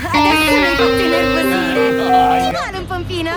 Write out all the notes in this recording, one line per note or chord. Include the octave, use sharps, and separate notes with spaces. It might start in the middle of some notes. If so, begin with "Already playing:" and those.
D4 A#5
D#4
D4 C#5
C#4
C4 A#4
C#5
G4
A#4
F#5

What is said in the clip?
adesso mi hai fatto innervosire. Eh, no. Ti vuole un pompino?